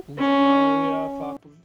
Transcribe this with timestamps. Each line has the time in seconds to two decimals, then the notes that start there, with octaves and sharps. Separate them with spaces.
0.18 C#4